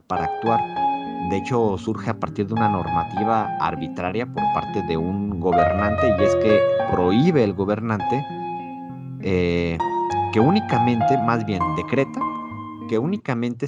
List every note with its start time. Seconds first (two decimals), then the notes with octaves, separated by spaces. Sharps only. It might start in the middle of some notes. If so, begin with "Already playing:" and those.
0.16 G#4 G5
0.46 F3 G#5
0.76 C#4 G#5
1.07 A#3
1.36 A#3
1.67 G#2
1.96 G3
2.27 D#3
2.56 A#2 G#5
2.87 A#2 G#5
3.17 G#3 G5
3.48 F3
3.77 C4
4.08 C3
4.37 G#3 G#5
4.68 F3
4.98 G#3
5.29 F2
5.52 F5
5.58 F3 D#5
5.79 D#5
5.89 C3
5.98 D#5
6.18 F4 C#5
6.49 G#2 C#5
6.80 A#3 G5
7.09 F3
7.39 A#2
7.70 A#2
7.99 C4 G#5
8.30 F3
8.60 C4
8.89 C3
9.20 G#3
9.50 F3
9.80 F4 A#5
10.10 G2 G#5
10.40 A#3 G5
10.71 F3 G#5
11.01 D#3 F5
11.31 D#3
11.60 D#4 C6
11.92 A#3
12.21 D#4 C6
12.51 G#2
12.81 A#3